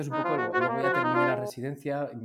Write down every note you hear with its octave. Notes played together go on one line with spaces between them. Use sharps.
B3 D#4
F3 F4
G#2 F#4
G#2 F#4
F4
A#3
F3 F#4
F3 F4
D#4
D4 F4
G#3